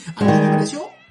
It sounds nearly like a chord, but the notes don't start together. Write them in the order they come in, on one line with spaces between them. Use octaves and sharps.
G#3 G3 D#3